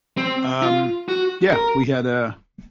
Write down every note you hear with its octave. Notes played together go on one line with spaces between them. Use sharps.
C4
F4
F#4
A#4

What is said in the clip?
Um, yeah, we had uh,